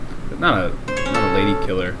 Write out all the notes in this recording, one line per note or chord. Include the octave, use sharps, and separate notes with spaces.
C5
C#5
C#4
A4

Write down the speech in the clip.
not a not a lady killer.